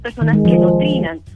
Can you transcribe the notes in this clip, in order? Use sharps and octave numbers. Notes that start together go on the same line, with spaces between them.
D#3
G#3
F3